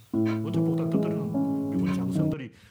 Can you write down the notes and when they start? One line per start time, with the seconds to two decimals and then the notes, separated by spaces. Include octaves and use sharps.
0.14 A2
0.54 E3
0.94 G#3
1.34 C#4
1.74 F#2
2.15 D#3